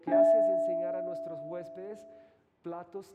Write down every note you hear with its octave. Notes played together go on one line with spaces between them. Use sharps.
D4 E5